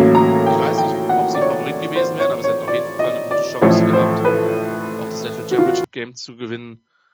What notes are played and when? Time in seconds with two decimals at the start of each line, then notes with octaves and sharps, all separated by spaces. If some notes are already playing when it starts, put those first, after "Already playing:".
Already playing: A1 A2 F#3 A#3 C#4
0.15 A#5
0.46 G5
0.78 G5
1.09 F#5
1.35 D5
1.41 C#5
1.96 C5
2.20 C#5
2.44 C#5
2.68 D5
2.99 D#5
3.31 D5
3.61 A1 A2 F3 A3 C#5
3.93 C5
4.25 B4
5.51 F#4
5.58 F4
5.66 F#4